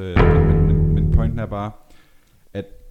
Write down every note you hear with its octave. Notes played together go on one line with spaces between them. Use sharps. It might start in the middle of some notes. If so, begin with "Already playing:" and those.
D#1 F2